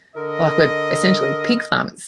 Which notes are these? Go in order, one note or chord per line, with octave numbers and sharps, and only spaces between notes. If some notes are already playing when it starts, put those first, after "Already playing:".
D3 A#4 D#5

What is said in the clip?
like we're essentially pig farmers.